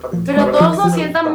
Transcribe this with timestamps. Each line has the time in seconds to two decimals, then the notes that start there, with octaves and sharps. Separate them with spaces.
0.13 F3
0.37 G#3
0.60 F3
0.84 F3